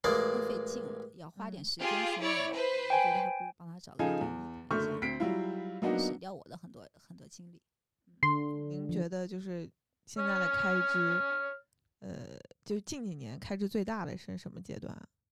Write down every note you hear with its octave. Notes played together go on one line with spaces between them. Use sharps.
A1 G#3 A#3 D5
F4 G4 G#4
E4 C#5 D5
B4 C5
G5 G#5
C#3 F3 D#4 A4 F5 G#5
E2
F#1 D3 A3 C#6 F6 G6
D2 C4 B6 C7 D7
F#3 G3 E4 F4
F#3 A#3 B3 D4 D#4 F#4
D3 C6
F3
C#5 F6